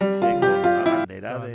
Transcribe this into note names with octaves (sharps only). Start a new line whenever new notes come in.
G3
F4
G4
F4
E4